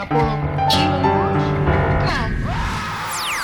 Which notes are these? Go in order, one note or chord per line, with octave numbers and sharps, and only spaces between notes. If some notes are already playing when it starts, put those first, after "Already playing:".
D3 G5
F#1
G5
A5
F#2
G5
G3 A5
D3
F#1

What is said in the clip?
apodo. Yo nunca.